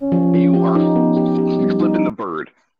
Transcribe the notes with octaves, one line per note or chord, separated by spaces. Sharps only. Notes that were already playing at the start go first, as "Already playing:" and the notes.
Already playing: C#4
F3
F3
G4
D#4
B3
G4
G4
G3
D#4